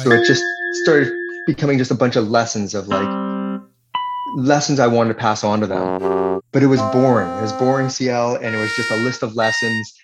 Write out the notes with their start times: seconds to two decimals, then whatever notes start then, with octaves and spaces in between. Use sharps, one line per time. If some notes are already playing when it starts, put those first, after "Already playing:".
0.10 F4 G#6 A6
2.91 G3 C4
3.95 B5
5.70 F#2
6.00 F#2 G4
6.77 C4 E5 C6
8.46 A#4
9.42 A#5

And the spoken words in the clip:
So it just started becoming just a bunch of lessons of like lessons I wanted to pass on to them but it was boring. It was boring CL and it was just a list of lessons.